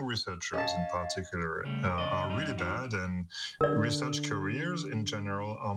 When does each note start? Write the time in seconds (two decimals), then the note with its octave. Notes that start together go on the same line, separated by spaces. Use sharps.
0.54 C#4 D#5 F5 A5
1.64 C#3 G3 A3
1.84 A#4
1.98 E2 C#3 D4 D#5
2.29 F2 D3 G3 D#4
2.57 F2 D#3 F#4
3.61 D3 A#4 D5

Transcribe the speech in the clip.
researchers, in particular, uh, are really bad, and research careers in general are